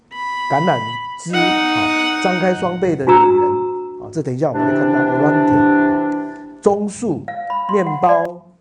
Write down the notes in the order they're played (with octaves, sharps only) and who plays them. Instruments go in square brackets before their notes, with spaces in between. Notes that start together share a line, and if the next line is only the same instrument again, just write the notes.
[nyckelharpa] B5
D#4 F#5
[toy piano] D4 F#4 B4 A#5 E6
[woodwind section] C3 E3 D4
[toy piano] F5
B5
C6
F#5
D5